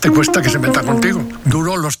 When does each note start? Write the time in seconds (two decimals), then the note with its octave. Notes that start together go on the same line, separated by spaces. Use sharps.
0.07 D#4
0.28 F4
0.47 D#4
0.67 C4
0.88 A#3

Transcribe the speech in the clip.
te cuesta que se metan contigo. Duró los